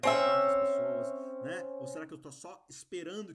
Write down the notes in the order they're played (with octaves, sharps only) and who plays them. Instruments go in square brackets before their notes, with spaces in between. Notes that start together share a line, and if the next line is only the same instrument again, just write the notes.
[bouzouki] C4 C#4 E5